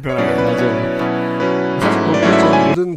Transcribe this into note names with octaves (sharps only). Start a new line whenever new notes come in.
C#5
B2 F#3 C#4 E4 D5
B4
B4
C#5
B2 F#3 C#4 E4 C#5
B2 F#3 C#4 E4
B2 F#3 C#4 E4 B4
G#2 F#3 A3 C#4 E4
D5
G#2 F#3 A3 C#4 E4 C#5
E5
B5
G#5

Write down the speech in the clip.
편하게. 맞아요. 사실 뭐 그렇죠. 모든